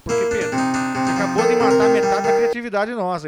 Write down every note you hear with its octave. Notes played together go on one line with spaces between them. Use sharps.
A#3 E4
D4
D4
C3
D#4
D4 D#4
C3
D#4
F3
D#3 A4
C3
A#4
D#3
G3
D#3